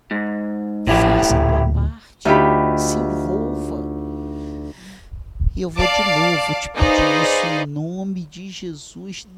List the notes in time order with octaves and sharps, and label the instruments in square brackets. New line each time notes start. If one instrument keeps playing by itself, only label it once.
[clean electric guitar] G#2
[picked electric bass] A1 F3 [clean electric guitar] A2 E4 G4
[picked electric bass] D1 D2 A#2
[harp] D2 D#4 F4 G4 B5
[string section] D5 F5 A5 D6
D#4 G#4 B4 C5 D5 F5